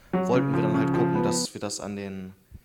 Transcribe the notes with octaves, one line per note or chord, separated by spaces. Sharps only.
F#3
C#3
F3
C#3
F3
B3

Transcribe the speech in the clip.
wollten wir dann halt gucken, dass wir das an, den,